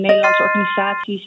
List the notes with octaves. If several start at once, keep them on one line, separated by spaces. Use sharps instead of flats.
D#5
C6 F6 A6 C7 D#7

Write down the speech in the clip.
Nederlandse organisaties